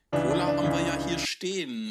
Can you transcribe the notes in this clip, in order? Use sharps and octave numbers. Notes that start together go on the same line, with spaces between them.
C#2 C#3 E3 D4
D4
D4
C#2 C#3 E3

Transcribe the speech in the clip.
Cola haben wir ja hier stehen.